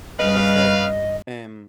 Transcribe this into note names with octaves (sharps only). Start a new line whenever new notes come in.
G2 C#3 G3 B4 D#5 F5